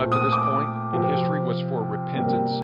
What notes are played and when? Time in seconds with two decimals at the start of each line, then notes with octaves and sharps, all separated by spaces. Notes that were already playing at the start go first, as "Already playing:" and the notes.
Already playing: A#2 A3 C4
0.12 D#6
0.32 D6
0.93 C3 F3 C4
2.15 C3 G3 A#3